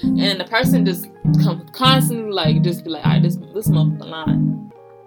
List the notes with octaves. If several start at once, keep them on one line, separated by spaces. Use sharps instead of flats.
F3 G#3 C4
F3 G#3 C4
D#3 F#3 A#3 D4
D#3 F#3 A#3 D4
D#3 F#3 A#3
D#3 F#3 A#3
D#3 G#3 B3 D4
D#3 G#3 B3 D4